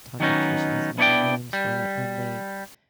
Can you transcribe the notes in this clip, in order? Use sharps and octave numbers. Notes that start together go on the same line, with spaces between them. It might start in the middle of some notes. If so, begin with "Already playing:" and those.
D#3 F#3 A3 B3 C#4 D#4
B3 D4 E4 C#5 D5 G5
G3